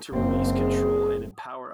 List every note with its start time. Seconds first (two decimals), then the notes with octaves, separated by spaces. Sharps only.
0.13 F#1 A#3 C4
0.55 G#4